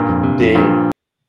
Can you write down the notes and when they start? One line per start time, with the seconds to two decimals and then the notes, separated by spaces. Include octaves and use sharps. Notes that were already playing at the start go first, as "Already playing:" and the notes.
Already playing: G2 A#2
0.09 F2
0.24 C3
0.40 F2
0.55 G2 A#2 F3